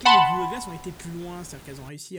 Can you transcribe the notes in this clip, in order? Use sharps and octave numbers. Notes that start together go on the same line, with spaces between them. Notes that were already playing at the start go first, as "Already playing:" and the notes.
F#5 A5 B5 C6